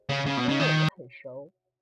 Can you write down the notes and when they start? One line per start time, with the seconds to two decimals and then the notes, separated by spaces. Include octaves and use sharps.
0.09 C#3
0.26 C#3
0.37 B2
0.49 C#3
0.60 D#3